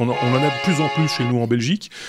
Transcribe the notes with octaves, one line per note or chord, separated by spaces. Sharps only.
F4 G#4 C#5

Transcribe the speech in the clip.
On en, on en, a de plus en plus chez nous en Belgique.